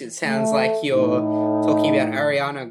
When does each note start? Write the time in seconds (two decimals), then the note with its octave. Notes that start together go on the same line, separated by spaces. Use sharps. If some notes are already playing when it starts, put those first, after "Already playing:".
0.24 A3
0.93 A2 D#4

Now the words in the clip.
It sounds like you're talking about Ariana